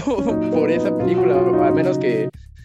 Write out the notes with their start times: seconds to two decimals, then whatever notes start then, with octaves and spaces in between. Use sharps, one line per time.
0.18 C#4
0.30 A#2 F#3 D#4
0.52 B3
0.76 D#4
1.00 B2 F#3 F4
1.18 F#4
1.35 F4
1.53 D#4
1.70 C#3 F#3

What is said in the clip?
por, esa película. A menos que,